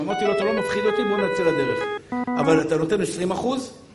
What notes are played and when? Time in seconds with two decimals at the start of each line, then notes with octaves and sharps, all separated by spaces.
0.10 F#5
0.25 E5
0.42 C#5
0.57 B4
0.88 G#4
1.18 B4
1.81 G#4
2.12 B3
2.27 B3
2.43 C#4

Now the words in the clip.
אמרתי לו, אתה לא מפחיד אותי, בוא נצא לדרך. אבל אתה נותן 20 אחוז,